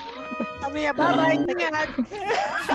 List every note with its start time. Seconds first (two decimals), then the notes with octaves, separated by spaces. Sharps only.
0.15 B4 D#5
0.98 G2 A#2 C#3 G3 C#4 D4 G6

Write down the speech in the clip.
Sabi niya, bye-bye. Ingat.